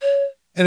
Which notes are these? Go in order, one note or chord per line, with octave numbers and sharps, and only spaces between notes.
C#5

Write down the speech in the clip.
And